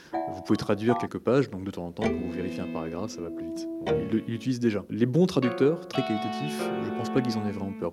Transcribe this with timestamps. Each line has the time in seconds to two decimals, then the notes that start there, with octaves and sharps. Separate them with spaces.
0.13 E4 F4 D5 E5 F#5 G#5
0.50 C#6
0.88 F4 F5 G5 A5 B5 D6
2.02 E2 E3 A3 B3 G4 C5
3.14 E4
3.87 D#2 A#2 D#3 A3 C#4
5.42 F3 F#3 C#5
5.95 A3 F#4 E5
6.59 F3 G3 A#4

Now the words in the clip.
Vous pouvez traduire quelques pages, donc de temps en temps, quand vous vérifiez un paragraphe, ça va plus vite. Donc, ils l'utilisent déjà. Les bons traducteurs, très qualitatifs, je ne pense pas qu'ils en aient vraiment peur.